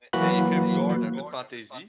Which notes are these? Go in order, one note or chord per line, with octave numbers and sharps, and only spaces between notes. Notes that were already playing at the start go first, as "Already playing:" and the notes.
E3 F#3 A#3 F#4 B5 F#6